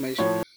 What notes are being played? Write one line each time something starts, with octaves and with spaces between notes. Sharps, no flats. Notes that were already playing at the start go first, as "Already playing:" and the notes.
A2 F3 C#5